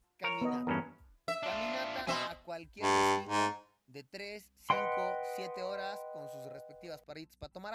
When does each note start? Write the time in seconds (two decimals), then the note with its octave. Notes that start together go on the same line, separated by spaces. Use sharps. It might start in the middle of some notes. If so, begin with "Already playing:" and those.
0.24 A#4 C#5
0.41 B3 D#5
0.67 E2 G2 C#4 A#4 B4
1.28 E5
1.43 D4 F4
2.07 B2 C4 E5 G#5 C6
2.81 G2
3.29 G#2
4.70 B4 D#5 F#5 G5 C6